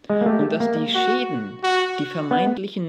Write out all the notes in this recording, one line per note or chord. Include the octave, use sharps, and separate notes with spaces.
G#3
A#3
A3 G4
A#3
F#4
F#4
B3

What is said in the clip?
und dass die Schäden die vermeintlichen